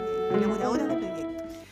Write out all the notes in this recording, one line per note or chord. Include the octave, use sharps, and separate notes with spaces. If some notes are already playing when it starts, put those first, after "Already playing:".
Already playing: F#3 A4
F#3
G#3
A3
B3
D#4
E4